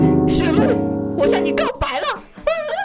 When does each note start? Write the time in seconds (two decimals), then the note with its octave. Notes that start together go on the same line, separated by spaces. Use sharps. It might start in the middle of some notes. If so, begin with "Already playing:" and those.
Already playing: E2 C3 D#3 F#3
0.56 G#2 F3 A#3 C#4
1.23 G#3 C#4 F4 A#4 C#5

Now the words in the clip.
雪露，我向你告白了。